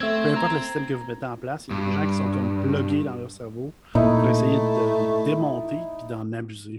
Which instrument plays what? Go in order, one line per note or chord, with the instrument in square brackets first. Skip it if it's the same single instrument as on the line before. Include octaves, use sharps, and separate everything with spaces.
[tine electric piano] A3 E6 G#6 [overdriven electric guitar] C4
[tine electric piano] A#5 G#6
[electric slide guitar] G2
[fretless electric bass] A#2 [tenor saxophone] A3 [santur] D#4 E4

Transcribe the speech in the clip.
Peu importe le système que vous mettez en place, il y a des gens qui sont comme plugués dans leur cerveau pour essayer de le démonter puis d'en abuser.